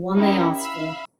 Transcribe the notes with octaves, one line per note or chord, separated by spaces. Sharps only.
C#4 D#4 E4 G4 A#4
E5 F5 B5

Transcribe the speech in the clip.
one they asked for,